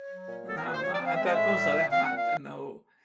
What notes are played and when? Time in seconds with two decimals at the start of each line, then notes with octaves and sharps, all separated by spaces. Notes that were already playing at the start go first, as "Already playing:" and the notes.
Already playing: C#5
0.09 F#3
0.27 A#2
0.46 B3 A4
0.57 A#4
0.63 A#2 B4
0.73 C5
0.82 F3 C#5
0.93 D5
1.00 C4
1.06 F5
1.15 G#3 E5
1.24 D#5
1.33 A2 E5
1.54 G3
1.73 A#2
1.91 C4 F5
2.03 F#5
2.09 A#2
2.16 F5